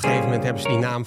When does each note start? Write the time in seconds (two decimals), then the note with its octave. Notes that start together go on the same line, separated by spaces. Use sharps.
0.04 C#3 G3 A#3 C#4 F4 G#4 C5
0.65 A#4 C#5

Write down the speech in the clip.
gegeven moment hebben ze die naam